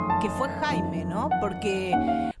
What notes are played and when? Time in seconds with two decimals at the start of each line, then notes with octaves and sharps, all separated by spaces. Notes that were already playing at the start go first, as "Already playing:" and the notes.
Already playing: F#1 F2 D#3 A3 C#4 C6 D#6
0.10 A5
0.70 F#1 F2 D#3
1.31 F#5
1.92 D#2 D#3 A#3 C#4 F#5
2.08 F5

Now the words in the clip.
que fue Jaime, ¿no? Porque